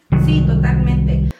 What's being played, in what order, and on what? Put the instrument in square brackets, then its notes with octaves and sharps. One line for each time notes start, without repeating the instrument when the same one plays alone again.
[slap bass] C2 D#3 F#3